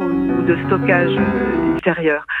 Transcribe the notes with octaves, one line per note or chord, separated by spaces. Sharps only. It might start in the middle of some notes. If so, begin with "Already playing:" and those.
Already playing: C#4
F#3
B2
C#3
C#3
B3
G3
C#2
B3
E3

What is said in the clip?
ou, de stockage euh, ultérieur.